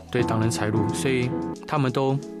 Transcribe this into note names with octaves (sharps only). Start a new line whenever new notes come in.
F2 E3 B3
F2 E3 B3
E3 B3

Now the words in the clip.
对，挡人财路，所以他们都